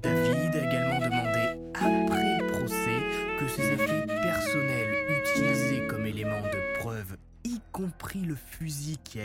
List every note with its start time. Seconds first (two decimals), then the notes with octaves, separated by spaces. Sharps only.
0.03 E3 B3 E4 B4
0.33 D#5
0.63 E5
0.92 F#5
1.00 E5
1.10 F#5
1.21 F#5
1.25 E5
1.81 F#3 A3 E4 G#5
2.10 G#5
2.15 F#5
2.40 B4
2.69 A4
2.98 G#4
3.29 A4
3.58 A2 G#3 D#4 C#5
3.78 C#5
3.87 D#5
4.08 D#5
4.17 E5
4.46 C#5
5.34 D#3 A3 C#4 E4
6.23 D#5
6.43 D#5
6.53 C#5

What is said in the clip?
David a également demandé après le procès que ses effets personnels utilisés comme éléments de preuve y compris le fusil qui a